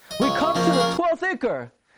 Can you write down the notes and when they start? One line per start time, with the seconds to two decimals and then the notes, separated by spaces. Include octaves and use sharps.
0.11 D#5
0.22 C#2 C#5
0.55 C#3 F3 A#3 C#4
0.73 G#4
0.80 A#4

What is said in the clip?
we come to the 12th ikr,